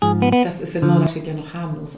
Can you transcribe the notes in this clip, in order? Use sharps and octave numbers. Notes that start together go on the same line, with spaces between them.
G#2 F3 G#4
B3
B3
D3 F3